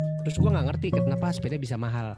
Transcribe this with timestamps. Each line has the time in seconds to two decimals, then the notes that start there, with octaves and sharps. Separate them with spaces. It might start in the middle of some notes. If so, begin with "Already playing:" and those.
Already playing: D#3 D#5
0.37 F2 C3 D#3
0.92 A#2 F3 C#5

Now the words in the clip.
Terus gue nggak ngerti kenapa sepeda bisa mahal.